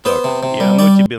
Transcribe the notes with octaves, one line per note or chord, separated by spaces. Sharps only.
B3 C5
C3
C3
G3
G3 D5